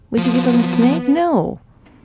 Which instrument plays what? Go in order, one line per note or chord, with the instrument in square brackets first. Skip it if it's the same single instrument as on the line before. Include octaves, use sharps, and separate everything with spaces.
[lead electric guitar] F3 F#3 [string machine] B3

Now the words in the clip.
Would you give them a snake? No.